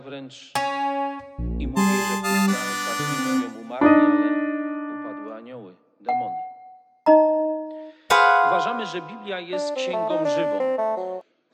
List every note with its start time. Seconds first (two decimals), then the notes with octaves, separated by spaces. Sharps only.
0.55 C#4 G#5
1.38 A#1
1.77 G3 G#4 A5 C6
2.24 F5 A5 D#6
2.48 B3 D4 D5
2.99 D3
3.18 C4
3.81 D4 D#4 D#5
6.09 F#5
7.06 D#4 D#5 A#5
8.10 G#4 B4 C5 F5 F#5
9.53 D4
9.76 C4
9.93 A3
10.10 D#4
10.25 D4
10.60 C4
10.78 A3
10.97 F#3